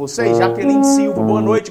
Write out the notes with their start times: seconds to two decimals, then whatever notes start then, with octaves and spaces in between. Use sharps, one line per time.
0.18 A#2
0.63 C#4
1.16 A2